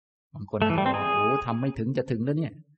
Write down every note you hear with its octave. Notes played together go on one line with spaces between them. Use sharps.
A3
E3
G3
C4
G#4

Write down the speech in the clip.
บางคนอาจจะบอกว่าโอ้ทำไม่ถึงจะถึงแล้วเนี่ย